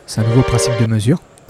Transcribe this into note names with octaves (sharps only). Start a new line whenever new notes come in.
G4 A#4 C#5 D5 C6